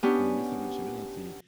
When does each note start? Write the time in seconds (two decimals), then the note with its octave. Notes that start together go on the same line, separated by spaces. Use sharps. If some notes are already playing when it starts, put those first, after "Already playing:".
0.03 B3 C#4 D4 G4